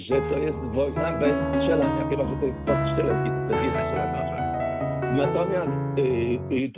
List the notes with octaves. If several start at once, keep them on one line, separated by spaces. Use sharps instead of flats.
D#2 G#4
D#2
E3 E4
C#4
D#2
C#4
C#3 D#4
C#2
C#2 E4
C#2 F#4
E2 A4
E5
E3 F#5
E5
E2 F#5
D#5
E5
C#3 D#5
F#4
E3 A4
C#3
F#2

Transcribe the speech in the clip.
że to jest wojna bez strzelania. Chyba, że to jest sport strzelecki, to wtedy jest strzelanie. No tak, tak. Natomiast y, y,